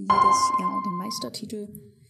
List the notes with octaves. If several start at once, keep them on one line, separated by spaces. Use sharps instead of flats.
C6